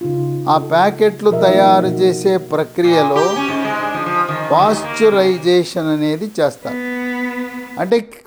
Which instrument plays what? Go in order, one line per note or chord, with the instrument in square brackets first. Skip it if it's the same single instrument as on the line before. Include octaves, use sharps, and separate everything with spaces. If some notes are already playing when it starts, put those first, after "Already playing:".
[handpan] C#3 D#4 F4
A4
B2 F3 A#4 D#5 E5
A#3 D#4
B2 F#4
[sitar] A#2
G4
C#4
G#2
G#3
D4
F3
F3
D#3
D#2
A#3
C3
[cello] B3